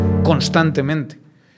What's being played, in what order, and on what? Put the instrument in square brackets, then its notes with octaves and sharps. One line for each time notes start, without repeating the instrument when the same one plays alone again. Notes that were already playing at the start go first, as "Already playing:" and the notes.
Already playing: [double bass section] F#2 D3 A3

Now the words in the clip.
constantemente